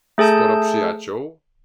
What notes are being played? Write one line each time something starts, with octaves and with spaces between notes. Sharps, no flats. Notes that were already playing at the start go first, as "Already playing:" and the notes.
A3 G#4 A4 A5 G6